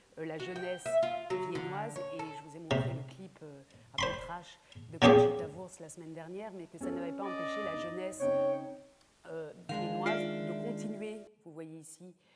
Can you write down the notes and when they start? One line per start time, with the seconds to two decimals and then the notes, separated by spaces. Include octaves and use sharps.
0.40 F#4
0.56 G5
0.86 E5
1.03 F4
1.30 F#3
1.55 D3
1.96 C#5
2.19 A4
2.71 C3
3.98 C5 B5 C6
5.02 B2 F3 C#4 G4 G#4
6.81 C#4 A4
7.24 D5 D#5
7.74 D#4
8.20 C#3 C4 D#4 C#5 G5
9.69 D#3 G#3 D4 F5
10.06 F4 D5 E5